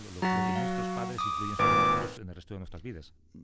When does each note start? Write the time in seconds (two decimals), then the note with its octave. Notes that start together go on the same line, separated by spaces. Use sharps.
0.22 F#3 F#4 A#5 A6 B6
0.56 F5
1.18 D6 D#6
1.59 G#1 A#2 A#4 B4 D6